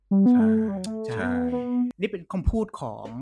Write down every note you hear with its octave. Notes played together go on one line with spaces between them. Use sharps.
G3
B3
A3
G3
F#3
A3
B3
B3